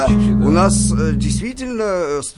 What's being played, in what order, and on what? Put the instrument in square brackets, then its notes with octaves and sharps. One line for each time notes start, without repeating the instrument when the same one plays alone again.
[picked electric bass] B1 G#3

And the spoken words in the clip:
дочки, да. У нас э, действительно э,